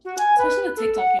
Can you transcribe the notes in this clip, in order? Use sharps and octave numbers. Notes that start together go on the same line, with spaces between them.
F#4
G#5
B4
A4
F#5